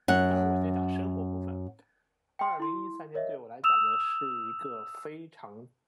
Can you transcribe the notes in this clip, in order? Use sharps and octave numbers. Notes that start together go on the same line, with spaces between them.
F#2 F#5
G5 C6 C#7
E4 C6
A#4 C#5 D#5 E5
D#6 E6 E7 F7